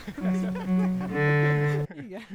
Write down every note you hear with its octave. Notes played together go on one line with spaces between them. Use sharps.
F#3
F#3
D3